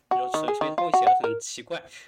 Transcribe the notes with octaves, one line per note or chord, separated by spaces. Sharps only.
F#4
D#3
G#4
D#3
F4
F#4
F#5
A#4